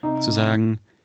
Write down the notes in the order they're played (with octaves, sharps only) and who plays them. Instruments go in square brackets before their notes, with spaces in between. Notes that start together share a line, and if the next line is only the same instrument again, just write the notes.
[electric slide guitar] C3 [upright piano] D#4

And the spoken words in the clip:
zu sagen,